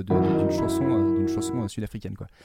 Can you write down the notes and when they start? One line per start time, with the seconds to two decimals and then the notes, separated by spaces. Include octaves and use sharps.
0.10 F#2 D#3 F#3 E4
0.33 D#4
0.46 D#4
0.58 E4
0.81 E4